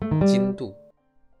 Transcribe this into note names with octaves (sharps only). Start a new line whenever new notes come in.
A3
D#3
G3